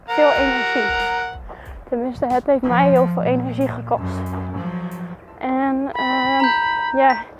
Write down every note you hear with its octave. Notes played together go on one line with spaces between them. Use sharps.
A#4 F#5 A#5
F3
A#2
F#2
F3 F#3
B5
A#5 G6
B6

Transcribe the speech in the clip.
veel energie. Tenminste, het heeft mij heel veel energie gekost. En uh, ja,